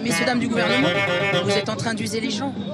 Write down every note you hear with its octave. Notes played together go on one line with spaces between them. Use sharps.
E3
F3
G3
F3
G3
F3
G3
F3
G3